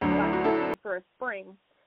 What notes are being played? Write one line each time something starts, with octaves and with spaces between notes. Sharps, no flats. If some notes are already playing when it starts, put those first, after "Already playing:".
D2 D3 F#3
D4
E4
F#4
E4 A4